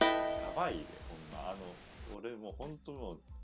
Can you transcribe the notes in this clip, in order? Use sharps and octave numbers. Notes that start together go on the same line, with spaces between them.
E4 A4 B4 D#5 G5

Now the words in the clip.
うやばいでほんまあの俺もう本当もう